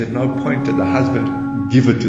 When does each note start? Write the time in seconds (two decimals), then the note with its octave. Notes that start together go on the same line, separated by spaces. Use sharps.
0.10 C#4
0.33 C#4
0.43 B3
0.54 C#4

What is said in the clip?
at no point did the husband give it to